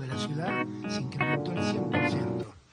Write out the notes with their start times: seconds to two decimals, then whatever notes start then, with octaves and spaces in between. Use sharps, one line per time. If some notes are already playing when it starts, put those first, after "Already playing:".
0.12 G#2 B2 G#3
0.48 B3 D#4 F#4
0.60 G#2
0.84 F#2 G#3
1.21 B3 D#4 F#4
1.33 A#2 D3
1.57 G#2 B2 G#3
1.75 A#2 D3
1.94 G#2 B2 B3 D4 F4
2.11 F#2 A#2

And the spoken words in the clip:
de la ciudad se incrementó el 100%